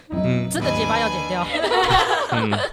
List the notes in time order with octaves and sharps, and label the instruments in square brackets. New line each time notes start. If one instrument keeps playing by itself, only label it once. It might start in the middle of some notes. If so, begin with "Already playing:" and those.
[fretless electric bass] F2 F#3 C4 [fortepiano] D#4 E4 [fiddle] B4
[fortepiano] D#2 D#5 [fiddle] D4 G#5 [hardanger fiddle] B4
[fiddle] B3